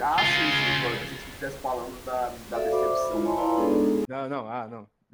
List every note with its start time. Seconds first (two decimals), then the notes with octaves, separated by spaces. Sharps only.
0.18 C#3 F4
2.55 F#4 A4 D5 E5 F5
2.72 C5 E5 B5 D6
3.09 E4 F4
3.24 C#5 D#5 G#5 A5 B5 C6
3.37 E4 B4 D5 F5 A#5
3.57 G#3 B3 D4 D#4 G#4 A4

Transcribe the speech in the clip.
Ah, sim, sim. Só eu pensei que você estivesse falando da, da decepção. Não, não, ah, não.